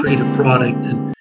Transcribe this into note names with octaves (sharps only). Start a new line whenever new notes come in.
D3 E3 G3 G#3 A#3 C4